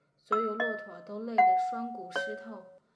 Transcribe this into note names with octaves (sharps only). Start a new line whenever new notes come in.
E6
D#5
F#5
C#5